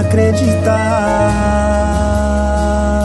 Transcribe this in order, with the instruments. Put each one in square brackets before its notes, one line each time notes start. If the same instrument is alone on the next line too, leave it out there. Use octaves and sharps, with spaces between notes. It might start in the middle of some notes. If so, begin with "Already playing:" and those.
[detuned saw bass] G#2 [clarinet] D#5
[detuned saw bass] F#2 [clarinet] E5
[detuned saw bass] F2
[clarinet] D#5
[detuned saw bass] F2 [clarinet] D#5
[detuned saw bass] G2 [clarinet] D#5
[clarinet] E5
D#5
C#5
[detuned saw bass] G#2 [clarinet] D#5
[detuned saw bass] G2
F#2
F2
F2
F#2